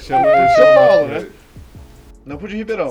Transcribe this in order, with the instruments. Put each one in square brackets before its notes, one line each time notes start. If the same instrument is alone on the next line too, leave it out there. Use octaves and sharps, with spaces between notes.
[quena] G5
D#5
F5
D#5
D5